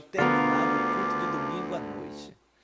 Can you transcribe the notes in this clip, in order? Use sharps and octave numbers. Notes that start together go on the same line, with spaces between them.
D2 D3 B3 F4 A#4 D6